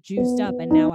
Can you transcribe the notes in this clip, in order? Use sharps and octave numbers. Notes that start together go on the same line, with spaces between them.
B3
B3
D#4